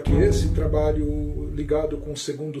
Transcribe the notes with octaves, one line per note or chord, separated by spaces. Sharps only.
D1 G#1 F#2 E3